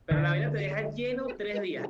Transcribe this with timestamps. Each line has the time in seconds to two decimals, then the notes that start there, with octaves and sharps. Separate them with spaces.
0.11 D3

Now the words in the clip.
Pero la vaina te deja lleno tres días.